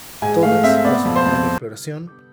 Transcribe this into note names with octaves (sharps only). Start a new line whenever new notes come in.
G#2 G#5
A3 F5
C4 E5
B3 D5
F2
C5
F2